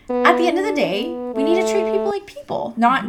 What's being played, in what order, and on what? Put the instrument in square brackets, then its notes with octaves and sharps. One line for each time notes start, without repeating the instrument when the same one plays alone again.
[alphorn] B3
D4
B3
A3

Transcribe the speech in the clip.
at the end of the day, we need to treat people like people, not Mm-hmm.